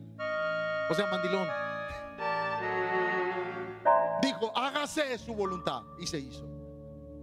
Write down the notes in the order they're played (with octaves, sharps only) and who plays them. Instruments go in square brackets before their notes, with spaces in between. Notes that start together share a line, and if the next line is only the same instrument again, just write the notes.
[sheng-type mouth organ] D#5 C#6 F6
D5 G#5 D#6
[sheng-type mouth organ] G4 A#4 D5 [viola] A5
[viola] F#3 [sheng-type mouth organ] A4 D#5 A#5
[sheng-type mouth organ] G4 F5
[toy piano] C5 D5 E5 G#5 A#5 C6
D6